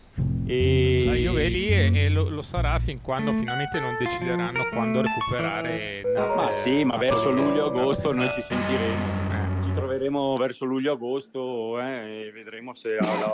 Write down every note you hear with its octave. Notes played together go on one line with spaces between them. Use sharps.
F1 F2 A2 C3
F2 C#3
E1 A#1 A#3
F#2
A#1
A3
F#5
A4
F4
F3
A#4
A3
A5
C#6
E3
E3
B4
G#3 F#4 A#4
C#5 A#5
F#3 E4 C#5 D6
E3 F3 G3
D4 E5 F#5 D#7
F#2 G3 D#5